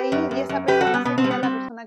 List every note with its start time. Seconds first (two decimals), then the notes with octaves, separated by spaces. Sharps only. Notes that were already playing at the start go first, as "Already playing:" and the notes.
Already playing: G4 B4
0.12 F#2
0.31 F#2
0.49 F#2
0.68 F#2 G4 B4
0.81 F#4 A4
0.87 G3
0.94 B3
1.05 B2 B3
1.18 C4
1.24 G3
1.31 B3
1.43 G3 C4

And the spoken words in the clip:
ahí y esa persona sería la persona